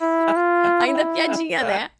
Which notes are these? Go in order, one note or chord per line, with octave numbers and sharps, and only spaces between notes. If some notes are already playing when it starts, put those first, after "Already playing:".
Already playing: E4
F4
E4